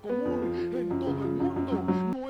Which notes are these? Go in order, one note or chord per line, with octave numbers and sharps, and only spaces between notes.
B3
F2
F3
F3
F3
F#2
C#3
F3
F#2
F#2
F#3
F#3